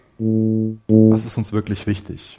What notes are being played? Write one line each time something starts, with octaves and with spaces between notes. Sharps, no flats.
A2
A2